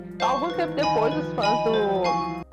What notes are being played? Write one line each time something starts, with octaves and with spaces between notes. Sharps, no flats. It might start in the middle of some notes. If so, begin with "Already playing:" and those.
Already playing: F3 G3
C5 F5 A5 C#6
B4
D#3
E3
D#3 D#5 G#5 B5
D#3
F3 B4
D#5 G#5 B5
G3
F#3 C5
F3
E3 F5 G#5 C#6
E3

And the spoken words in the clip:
Então, algum tempo depois, os fãs do